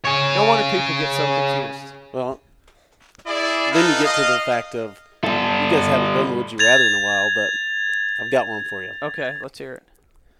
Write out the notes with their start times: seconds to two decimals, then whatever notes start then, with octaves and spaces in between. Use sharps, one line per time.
0.05 G#4 C#5
3.27 E4 G#4 D5
3.72 D#4 E4 A4 B4 D#5 F5
4.03 D#5 F5
5.24 G3 A4
6.59 G#6 A6 F7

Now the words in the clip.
No wonder people get so confused. Well, then you get to the fact of you guys haven't done Would You Rather in a while, but I've got one for you. Okay, let's hear it.